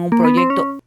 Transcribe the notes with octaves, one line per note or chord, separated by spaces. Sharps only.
A#3
B3
C4
C#4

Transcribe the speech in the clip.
un proyecto